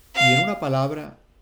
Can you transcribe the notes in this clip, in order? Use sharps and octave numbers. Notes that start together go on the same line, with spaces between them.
F5